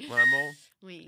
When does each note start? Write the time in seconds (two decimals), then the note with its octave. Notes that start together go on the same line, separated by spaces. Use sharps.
0.17 A#6